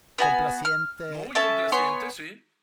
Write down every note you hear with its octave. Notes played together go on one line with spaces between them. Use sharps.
B3 F#4 G#5
F6
C#4 A4 E5 A5
B3 C#5 G#5 C6